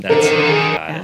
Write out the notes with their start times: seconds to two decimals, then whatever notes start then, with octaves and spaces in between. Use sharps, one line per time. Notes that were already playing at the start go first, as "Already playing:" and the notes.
0.09 D3 A#4
0.22 D#3
0.36 D3
0.44 E3
0.49 D#3 G#4